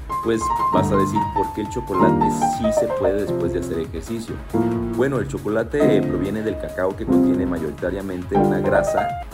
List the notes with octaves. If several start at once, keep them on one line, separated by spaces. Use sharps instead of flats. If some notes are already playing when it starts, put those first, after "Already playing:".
C6
C6
A#5
C6
G2 D3 A3 A#5
C6
A#5
A5
C6
D#3 G3 A#3 D4 F4 A#5
A5
G5
D#5
D5
C5
D5
C3 F3 C4
A2 F3 A#3
D3 F3 A3 C4 D#5
F2 C3 G3 C4 F4
D3 G3 D4 F4 G5
C5
D5
D#5
F5